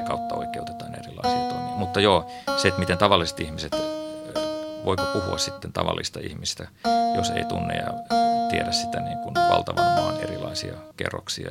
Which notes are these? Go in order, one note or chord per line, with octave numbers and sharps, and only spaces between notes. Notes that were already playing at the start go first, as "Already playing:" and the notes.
Already playing: A#3
B3
C#4
D#4
D#4
C#4
A#3
A#3
F4
F4
D#4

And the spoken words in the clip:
kautta oikeutetaan erilaisia toimia. Mutta joo, se, että miten tavalliset ihmiset, voiko puhua sitten tavallista ihmistä, jos ei tunne ja tiedä sitä niin kuin valtavan maan erilaisia kerroksia